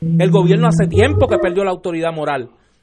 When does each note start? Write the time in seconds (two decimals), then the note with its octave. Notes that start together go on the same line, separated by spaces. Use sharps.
0.02 E3
0.94 F#2 G#4
1.29 F4 D#5